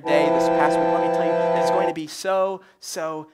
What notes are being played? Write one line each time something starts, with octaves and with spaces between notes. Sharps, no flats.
F3 E4 B4 G5 A5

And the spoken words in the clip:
day this past week, let me tell you that it's going to be so, so